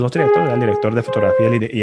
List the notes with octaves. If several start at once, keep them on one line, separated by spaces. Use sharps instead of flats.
G#4
C5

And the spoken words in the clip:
dos directores, el director de fotografía y